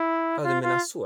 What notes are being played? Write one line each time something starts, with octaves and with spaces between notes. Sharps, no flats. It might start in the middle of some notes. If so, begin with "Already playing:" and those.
Already playing: E4
F4
F4